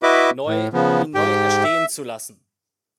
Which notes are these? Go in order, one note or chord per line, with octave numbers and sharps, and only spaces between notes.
E4 F#4 B4 D#5 E5 D6
A2
C#3 F3 B3
G#2 G4 G5
E5